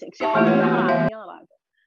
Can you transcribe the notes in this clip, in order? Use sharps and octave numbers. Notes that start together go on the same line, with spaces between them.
D#4 G4 E5 A5 C#6
E3 A3 A#3 E4 F4 G4
B4 C#5 F#5
A#3 B3 F#4
G3 A#3
E3 B3 E5 F5